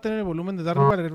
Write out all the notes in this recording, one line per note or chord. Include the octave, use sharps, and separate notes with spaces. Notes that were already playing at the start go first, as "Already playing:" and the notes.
C#3